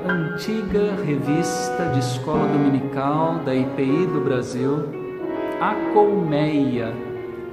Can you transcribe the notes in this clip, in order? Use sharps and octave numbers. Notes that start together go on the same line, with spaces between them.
F6 G6
F#3 D4
B3
B2
D3 G3 A#3 B3 G4
C4
C#4
F#4
F#4
A4
E3 C#4 D#4 E4